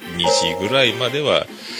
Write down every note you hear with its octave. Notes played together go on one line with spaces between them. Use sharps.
A#4 C5 C#5 G#5 A#5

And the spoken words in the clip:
2時ぐらいまでは、